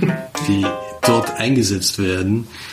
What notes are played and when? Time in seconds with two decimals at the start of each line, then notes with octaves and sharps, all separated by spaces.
0.08 C3
0.35 D3
0.63 G#3 G4 C5
1.03 G#3 C4 D#5 B5
1.24 F4 G#4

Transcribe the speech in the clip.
die dort eingesetzt werden,